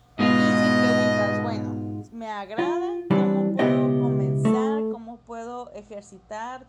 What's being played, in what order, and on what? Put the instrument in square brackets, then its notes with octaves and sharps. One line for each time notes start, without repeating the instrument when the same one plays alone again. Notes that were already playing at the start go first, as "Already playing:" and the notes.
[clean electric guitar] G#2 G#3 F4 [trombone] B2 [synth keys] B3 B4 [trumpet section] D#5
[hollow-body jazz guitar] F4
E3 F#3 G3 C4 D4
C#2 B2 B3 E4 G4 D#5
A3